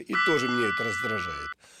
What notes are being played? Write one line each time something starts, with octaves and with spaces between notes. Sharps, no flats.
D6 E6 F#6 B6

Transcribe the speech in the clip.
И тоже меня это раздражает.